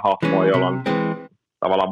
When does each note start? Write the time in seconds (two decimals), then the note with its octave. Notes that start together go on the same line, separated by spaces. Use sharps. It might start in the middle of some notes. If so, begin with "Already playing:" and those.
0.23 E3 G#3 C#4
0.54 C3
0.86 E3 G#3 C4